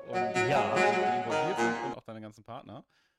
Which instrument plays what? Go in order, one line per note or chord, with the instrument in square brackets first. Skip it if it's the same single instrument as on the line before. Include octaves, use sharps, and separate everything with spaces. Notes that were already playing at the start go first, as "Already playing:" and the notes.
Already playing: [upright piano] C#5
[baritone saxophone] F#3 [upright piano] F#5
[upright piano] D#5
[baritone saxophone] F#3
[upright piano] F#5
[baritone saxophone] G#3
[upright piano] C#5
[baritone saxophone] F#3 [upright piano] D#5
[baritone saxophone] G#3
F#3
[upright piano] F#5
[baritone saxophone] D#3 [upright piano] A#5
[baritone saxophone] A#2 [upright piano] G#5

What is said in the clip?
und ja. äh, die, die involviert sind und auch deine ganzen Partner.